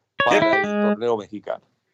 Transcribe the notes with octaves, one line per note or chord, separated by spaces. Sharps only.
C#5
D#4
E4
G4
G#3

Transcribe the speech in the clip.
para el torneo mexicano.